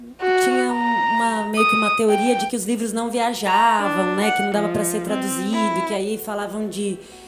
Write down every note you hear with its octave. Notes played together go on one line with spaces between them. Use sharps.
F#4
A#5
D#6
G5
A#5
D4
F#5
F3
C4
E4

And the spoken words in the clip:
tinha um- uma meio que uma teoria de que os livros não viajavam, né, que não dava para ser traduzido, que aí falavam de